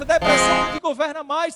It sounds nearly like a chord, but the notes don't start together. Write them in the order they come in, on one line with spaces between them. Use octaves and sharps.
F3 G#3 C4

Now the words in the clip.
A depressão não te governa mais.